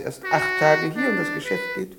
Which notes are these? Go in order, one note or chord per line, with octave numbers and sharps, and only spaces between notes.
F#4
D4
B4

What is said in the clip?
erst acht Tage hier und das Geschäft geht